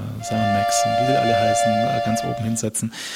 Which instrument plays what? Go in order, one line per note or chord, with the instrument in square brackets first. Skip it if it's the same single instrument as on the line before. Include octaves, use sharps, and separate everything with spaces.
[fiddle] D5 F5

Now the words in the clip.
Simon Max und wie sie alle heißen, äh, ganz oben hinsetzen.